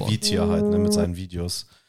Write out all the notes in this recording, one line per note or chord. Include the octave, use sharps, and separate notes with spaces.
G#3